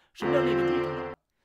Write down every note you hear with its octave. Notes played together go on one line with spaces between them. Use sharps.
E2 D3 C4 F4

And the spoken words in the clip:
什么叫列宁主义政党？